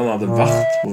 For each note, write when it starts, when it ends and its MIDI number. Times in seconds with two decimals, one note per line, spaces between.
0.20 0.59 46
0.46 0.82 76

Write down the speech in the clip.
den hadde vært på